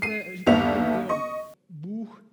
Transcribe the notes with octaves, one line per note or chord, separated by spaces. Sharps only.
C7 D#7
G1 D#2 B3 D5 E5 F7
D#5 C#6